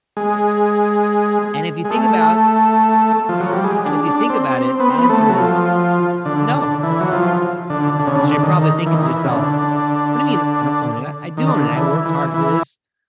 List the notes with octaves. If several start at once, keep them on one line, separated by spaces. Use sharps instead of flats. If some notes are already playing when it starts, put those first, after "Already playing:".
G#3
G#3
A3
F3
F#3
G3
G#3
D4
D4
C4
C4
B3
C4
B3
A3
F#3
F3
D3
D3
E3
F#3
F3
D3
D3
C#3
D3
D3
D#3
E3
D#3
E3
C#3
D3
D#3
D3
E3
E3
E3